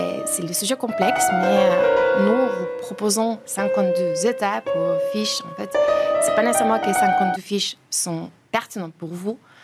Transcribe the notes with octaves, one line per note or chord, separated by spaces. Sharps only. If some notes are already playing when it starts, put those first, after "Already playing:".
Already playing: D5 D#5
E5
F#5
F#5
F5
C5
C#5
C5
B4
A#4
B4
C5
C#5
D5
D#5
E5
D#5
G5
F#5
F#5
G5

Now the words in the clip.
c'est le sujet complexe, mais nous, vous proposons 52 étapes ou fiches. En fait, c'est pas nécessairement que 52 fiches sont pertinentes pour vous,